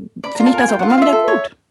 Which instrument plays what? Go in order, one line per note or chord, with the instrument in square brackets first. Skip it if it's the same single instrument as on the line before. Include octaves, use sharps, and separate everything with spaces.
[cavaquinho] D5 B5
F4 A#5
A5
A#4 G#5
F4 G5
F4 F#5
F5
F4 E5
A4
C#5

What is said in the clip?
finde ich das auch immer wieder gut.